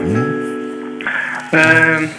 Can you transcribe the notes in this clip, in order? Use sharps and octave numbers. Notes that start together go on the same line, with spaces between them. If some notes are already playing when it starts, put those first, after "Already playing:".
Already playing: B3 D4 F#4 A4
E6 G#6